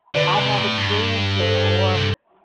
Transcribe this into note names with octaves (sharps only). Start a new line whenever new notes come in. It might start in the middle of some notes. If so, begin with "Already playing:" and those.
D3 B4 D5
C3
A2
G2
A4 C5
C3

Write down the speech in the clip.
i have experiences or